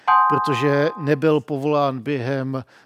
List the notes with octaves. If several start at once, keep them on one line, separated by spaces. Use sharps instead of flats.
F#5 G#5 A5 C6 D#6 G6